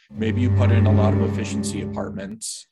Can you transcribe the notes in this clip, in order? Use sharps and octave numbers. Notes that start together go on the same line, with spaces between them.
C#2 G2